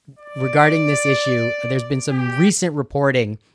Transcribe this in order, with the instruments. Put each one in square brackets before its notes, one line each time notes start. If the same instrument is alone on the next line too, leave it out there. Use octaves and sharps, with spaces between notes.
[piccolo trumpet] D5
G4